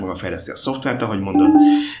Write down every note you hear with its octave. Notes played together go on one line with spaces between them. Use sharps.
D4
D#4
D4